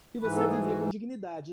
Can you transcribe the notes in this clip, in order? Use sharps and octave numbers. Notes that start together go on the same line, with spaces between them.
G#2 E3 B4
A4
G#4
F#4